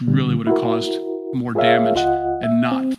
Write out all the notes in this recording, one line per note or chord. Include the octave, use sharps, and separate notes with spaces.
A#2 D3 G3
E4 F#4 A#4
F4 G#4 A#4 C#5 E5 F5
C#2 F4 D#5 F#5
E5
C4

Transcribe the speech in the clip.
really would have caused more damage and not